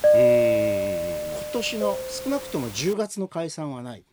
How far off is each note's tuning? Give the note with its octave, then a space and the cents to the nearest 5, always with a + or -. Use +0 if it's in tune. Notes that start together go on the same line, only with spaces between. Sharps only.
D5 +40
C5 -15